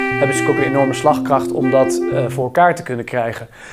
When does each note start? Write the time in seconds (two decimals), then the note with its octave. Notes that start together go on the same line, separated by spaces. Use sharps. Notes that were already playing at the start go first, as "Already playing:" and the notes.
Already playing: C4 G4
0.11 B2
0.35 E4
0.61 B2
0.86 F4
1.11 C4
1.36 F4
1.61 C4 G4
1.85 F4
1.98 G4
2.12 C3